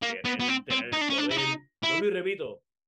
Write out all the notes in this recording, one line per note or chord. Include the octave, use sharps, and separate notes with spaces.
A#3
B3
B3
C4
C4
D#4
D4
C#4
D4
E4
D#4
E4